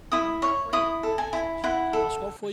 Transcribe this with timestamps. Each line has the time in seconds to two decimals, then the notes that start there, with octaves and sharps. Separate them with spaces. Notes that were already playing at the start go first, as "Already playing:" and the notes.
0.12 E4 D#6
0.42 C#5 C#6
0.73 E4 D#6
1.03 A4
1.18 G#5
1.33 E4
1.64 E4 F#5
1.93 A4